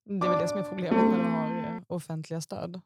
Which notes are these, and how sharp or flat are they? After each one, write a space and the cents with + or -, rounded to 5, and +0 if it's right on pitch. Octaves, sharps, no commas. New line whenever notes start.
D4 +0 D6 +0
A3 +35 C4 -5